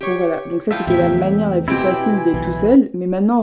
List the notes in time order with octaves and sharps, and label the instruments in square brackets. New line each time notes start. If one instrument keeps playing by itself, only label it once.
[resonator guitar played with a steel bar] G4 C#5
[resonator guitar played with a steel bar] F3 E4 F4 [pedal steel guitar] E5 G5
[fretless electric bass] E2 A2 C3 [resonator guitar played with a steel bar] E4 G4
[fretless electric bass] B2 [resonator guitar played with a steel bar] C4 G4 G5 [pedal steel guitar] E4 G#5
[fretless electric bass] B1 E3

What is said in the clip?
Bon voilà, donc ça c'était la manière la plus facile d'être tout seul, mais maintenant